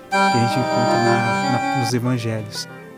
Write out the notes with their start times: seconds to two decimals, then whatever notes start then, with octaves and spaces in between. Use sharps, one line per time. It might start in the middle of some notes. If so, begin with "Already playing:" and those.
0.12 G3 G5
0.31 G3
0.49 D#4
0.69 G3
0.88 F4
1.05 G3
1.24 G3
1.43 C#4
1.62 C#4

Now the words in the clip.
Que a gente encontra na, na nos evangelhos.